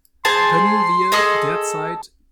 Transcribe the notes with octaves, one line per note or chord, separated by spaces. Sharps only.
G#4 C5 A5 C6
G#4 A4 D#5